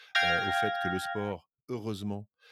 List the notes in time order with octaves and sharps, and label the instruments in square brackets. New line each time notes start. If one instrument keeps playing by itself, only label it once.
[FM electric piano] F5 G5 F6 G#6 A#6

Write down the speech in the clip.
euh, au fait que le sport heureusement,